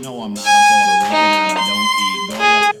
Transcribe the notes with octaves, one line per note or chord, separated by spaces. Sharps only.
G#5
D#4
C6
G#4